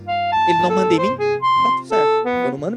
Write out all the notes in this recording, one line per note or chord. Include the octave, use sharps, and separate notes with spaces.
F5
A5
A4
C5
G#4
C6
A4
B3